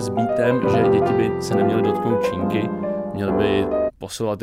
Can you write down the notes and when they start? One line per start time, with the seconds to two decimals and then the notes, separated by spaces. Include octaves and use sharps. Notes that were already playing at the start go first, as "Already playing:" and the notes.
Already playing: B2 G3 B3
0.17 F5
0.29 D#5
0.44 B4
0.51 C5
0.62 F2 C3 G3 B3 B4
0.74 F4
0.84 G4
1.02 F4
1.06 G4
1.50 G2 F3 B3 G4
1.61 F4
1.73 G4
1.83 G#4
1.95 G#4
2.10 B4
2.24 C5
2.39 G2 F3 G#3
2.83 D5
3.28 D2 D3 G3 B3
3.71 D#5